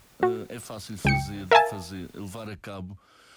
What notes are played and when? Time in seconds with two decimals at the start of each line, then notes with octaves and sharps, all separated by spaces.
0.23 F#4
1.05 C#2 G5 C#7
1.51 A#4 E5 F5 G#5 A5